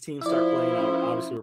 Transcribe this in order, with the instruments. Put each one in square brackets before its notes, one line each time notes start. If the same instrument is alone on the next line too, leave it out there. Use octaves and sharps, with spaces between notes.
[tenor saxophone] F3 [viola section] E4 [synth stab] D5 E5
[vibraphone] C#4 C6